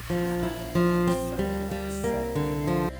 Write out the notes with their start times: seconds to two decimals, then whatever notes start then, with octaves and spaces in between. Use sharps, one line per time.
0.10 F3
0.43 E4
0.75 F3
1.08 C4
1.39 G3
1.71 G3
2.04 A#3
2.35 D3
2.67 F3